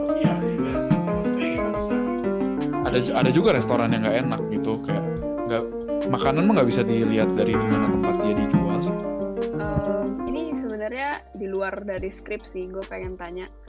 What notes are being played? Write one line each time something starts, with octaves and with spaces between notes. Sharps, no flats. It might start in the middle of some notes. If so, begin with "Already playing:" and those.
Already playing: D4
D#4
F3
A#3
C3
D#4
F3
G#3
B3
E4
G#3
G#3
B3
F4
G3
C4
D3
F4
G3
C#4
F3
A#3
A2
C#4
F3
C#3
E3
A3
C#3
C#3
E3
A#3
D4
F4
A#3
A#3
D4
G3
A#3
C#4
G3
G3
A#3
C#4
F#3
A#3
A2
C#4
F#3
F4
G#3
C#4
F3
F4
G#3
D4
G3
A#3
D#3
D4
G3
C4
F4
A#4
C4